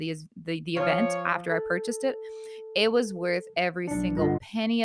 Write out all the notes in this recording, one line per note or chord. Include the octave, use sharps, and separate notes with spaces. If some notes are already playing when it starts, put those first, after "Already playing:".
F3 C#5
A4
B1 D4 C#7
G2 D3 F4 D#5 F#5 C6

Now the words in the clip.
the, the, the event after I purchased it, it was worth every single penny